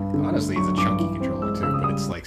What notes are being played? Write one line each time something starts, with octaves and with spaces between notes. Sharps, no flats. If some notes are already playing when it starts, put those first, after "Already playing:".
Already playing: G2
D3
A3
F#3 C#6
G2 D6
E3
C4
G#3 E6
C#3 E6
D#6
G3 D#6